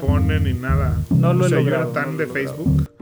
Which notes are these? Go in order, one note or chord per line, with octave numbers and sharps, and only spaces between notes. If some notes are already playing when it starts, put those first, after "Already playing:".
E2 G2 C4
G1 D#2
C3 E3 G3 C#4
D#2 D3 F#3 C4